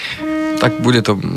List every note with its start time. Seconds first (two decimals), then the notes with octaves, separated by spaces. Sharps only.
0.19 D#4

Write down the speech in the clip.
Tak bude to